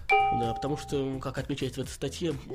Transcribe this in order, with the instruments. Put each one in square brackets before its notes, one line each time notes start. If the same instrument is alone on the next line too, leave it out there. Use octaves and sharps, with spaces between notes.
[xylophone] G#4 G5 D7